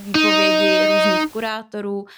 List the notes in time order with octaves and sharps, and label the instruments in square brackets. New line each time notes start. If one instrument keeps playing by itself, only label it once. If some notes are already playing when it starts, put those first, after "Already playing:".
[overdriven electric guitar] D#4